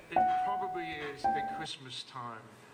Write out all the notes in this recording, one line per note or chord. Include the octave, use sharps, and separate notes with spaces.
F#5
G5